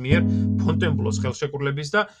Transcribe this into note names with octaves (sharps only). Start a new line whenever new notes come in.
G2 G#3 B3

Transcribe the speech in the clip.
მიერ ფონტენბლოს ხელშეკრულების და